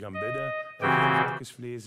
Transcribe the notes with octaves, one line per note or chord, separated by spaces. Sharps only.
D#5
C#3 E3 C4 F#4 G4 G5